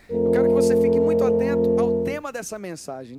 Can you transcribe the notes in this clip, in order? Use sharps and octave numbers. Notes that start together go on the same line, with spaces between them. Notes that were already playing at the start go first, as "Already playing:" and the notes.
F2 A3 A#4